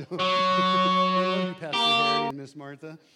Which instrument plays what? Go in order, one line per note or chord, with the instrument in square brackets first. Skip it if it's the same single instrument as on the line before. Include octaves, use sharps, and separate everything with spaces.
[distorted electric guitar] F#3 [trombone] C#5
[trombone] A#3 [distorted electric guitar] G4